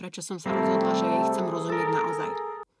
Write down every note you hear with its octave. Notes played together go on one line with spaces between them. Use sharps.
C3 G3 A3 A#3 C4 A4
G#4
A4 A#4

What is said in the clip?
prečo som sa rozhodla, že jej chcem rozumieť naozaj.